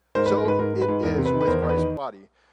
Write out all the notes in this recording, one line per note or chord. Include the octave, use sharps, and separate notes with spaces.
G#2 A#4 C5
B4
G#2
A#4
G#2 B4
G#2 A#4
G#2
B4
G#2
E2 A#4
C3
B4
D#3
B4
E2 A#4 C5
E2
B4
D#3